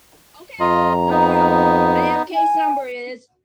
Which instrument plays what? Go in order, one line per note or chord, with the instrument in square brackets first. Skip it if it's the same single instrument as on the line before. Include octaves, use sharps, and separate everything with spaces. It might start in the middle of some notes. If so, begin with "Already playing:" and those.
[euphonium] F2 [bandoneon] F4 D#5 [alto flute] A#5
[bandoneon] B3 D#4
[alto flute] G#5